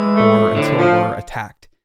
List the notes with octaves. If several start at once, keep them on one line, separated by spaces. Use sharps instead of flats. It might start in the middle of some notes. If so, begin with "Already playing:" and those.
Already playing: E3 G#3
A3
F2
A2 D3
F3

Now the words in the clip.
or until we're attacked.